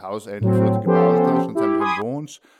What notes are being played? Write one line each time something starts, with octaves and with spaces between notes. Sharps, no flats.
A2 F#3 C4
F3 B3 C#4 G4 A4 C5
E4 G4
G#5 B5 C6 D6 D#6 G#6